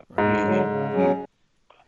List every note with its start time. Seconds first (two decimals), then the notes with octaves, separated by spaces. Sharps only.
0.18 D2 G#2
0.43 D3 F#3
0.67 C#3
0.92 F#3 C#4 G#4